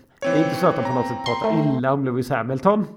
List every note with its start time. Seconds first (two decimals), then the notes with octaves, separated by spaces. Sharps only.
0.22 E3 C4 C#5
0.83 C4 A#5
1.26 C6
1.44 A3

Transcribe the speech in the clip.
det är inte så att de på något sätt pratar illa om Lewis Hamilton.